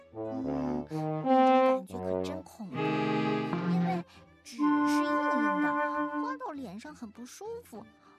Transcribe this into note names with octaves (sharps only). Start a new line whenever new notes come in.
A2
D2
D#3
C4
F#2
C3 D#3 A3 G4 G#4
F3
D4 C6